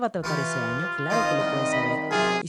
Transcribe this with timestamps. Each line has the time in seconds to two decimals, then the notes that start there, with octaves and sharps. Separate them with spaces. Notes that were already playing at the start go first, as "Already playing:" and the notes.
0.24 E3 C#4 F4 G4
1.10 D#3 F3 C4 D#5
1.40 C2
1.73 B5
2.11 F#2 C3 F4 G#4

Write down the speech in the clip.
va a tratar ese año, claro que lo puedes saber. Y